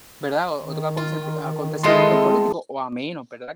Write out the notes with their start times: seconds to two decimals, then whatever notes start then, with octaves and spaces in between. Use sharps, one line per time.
0.59 D#3
0.97 F4
1.83 G#3 E4 F4 A4 D#5 C6
2.10 C4